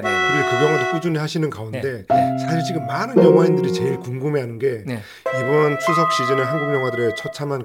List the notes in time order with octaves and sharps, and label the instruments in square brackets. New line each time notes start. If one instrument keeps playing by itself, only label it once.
[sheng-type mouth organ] F#4 E5
[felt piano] C3 E5 F5
F3 F#3 A#4 C5
[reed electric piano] C5 [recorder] E5
[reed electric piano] C6 D#6